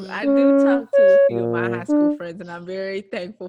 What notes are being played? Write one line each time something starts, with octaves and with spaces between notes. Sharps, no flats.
C#4
C#5
A#2
D4